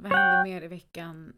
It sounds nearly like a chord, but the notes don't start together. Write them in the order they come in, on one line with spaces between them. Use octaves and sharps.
C#5 F#5 G5